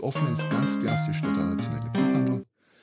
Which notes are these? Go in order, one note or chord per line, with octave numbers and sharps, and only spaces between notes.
D#3 C#5
C5
G#3 C#4
C5
D#3 F5
G#3 C#4
A#2
G3 C4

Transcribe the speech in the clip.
offline ist ganz klassisch der traditionelle Buchhandel.